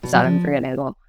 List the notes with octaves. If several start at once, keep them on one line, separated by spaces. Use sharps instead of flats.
B2
F#3
F3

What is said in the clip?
this out. I'm forgetting the goal.